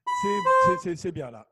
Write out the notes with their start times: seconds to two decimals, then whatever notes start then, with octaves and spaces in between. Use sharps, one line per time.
0.07 B5
0.45 C5